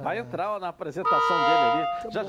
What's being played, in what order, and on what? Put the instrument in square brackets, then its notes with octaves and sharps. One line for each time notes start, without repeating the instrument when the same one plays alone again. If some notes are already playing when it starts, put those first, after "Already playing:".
[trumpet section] A#4 B5 [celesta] D#6
[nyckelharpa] F5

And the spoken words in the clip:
vai entrar na apresentação dele ali. Tá já, bom.